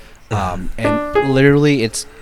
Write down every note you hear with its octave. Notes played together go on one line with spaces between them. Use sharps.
D4
G#4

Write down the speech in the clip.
Um, and literally, it's